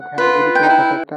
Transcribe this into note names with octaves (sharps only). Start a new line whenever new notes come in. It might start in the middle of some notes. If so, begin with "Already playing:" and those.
Already playing: F#5
F4 B4
G5
D#4
E4